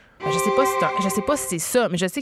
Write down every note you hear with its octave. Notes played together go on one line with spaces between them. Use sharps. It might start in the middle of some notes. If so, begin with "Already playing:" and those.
G4 C5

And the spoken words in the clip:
Ben, je sais pas si c'est je sais pas si c'est ça, mais je sais